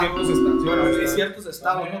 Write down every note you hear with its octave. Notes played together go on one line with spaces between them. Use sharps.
C4 C#4 E4 F#4
E4 G4 C5 C#5
F4 G4 A#4